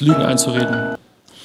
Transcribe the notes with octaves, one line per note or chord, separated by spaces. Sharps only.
B2 A#3 C#4 E4 E6
B2 A#3 C#4 E4 F#6
F#6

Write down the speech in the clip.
Lügen einzureden.